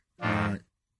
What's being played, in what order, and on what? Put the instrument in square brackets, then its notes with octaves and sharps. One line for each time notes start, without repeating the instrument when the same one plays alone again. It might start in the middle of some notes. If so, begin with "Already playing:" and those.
[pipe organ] F2 D#3 D4 F4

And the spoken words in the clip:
uh,